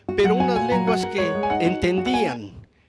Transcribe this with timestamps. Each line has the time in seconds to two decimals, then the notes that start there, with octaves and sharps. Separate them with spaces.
0.09 F#4
0.24 F#3 F#5
0.40 F#4 G#5
0.56 A#2 G#5
0.72 F#3 A#5
0.87 F#4 F#5
1.03 A#4
1.18 G#3 C#5
1.35 G#3
1.43 G#5
1.50 D#4 F#5
1.66 F#4
1.82 G#3
1.98 F#4
2.06 F#5
2.13 A#3 G#5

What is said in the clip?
pero unas lenguas que entendían.